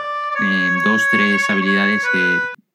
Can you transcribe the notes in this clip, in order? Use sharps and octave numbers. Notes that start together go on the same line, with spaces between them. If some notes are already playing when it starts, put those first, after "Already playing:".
Already playing: D5
D5
C#5
C#5
C#5
B4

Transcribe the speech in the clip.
eh, dos, tres habilidades que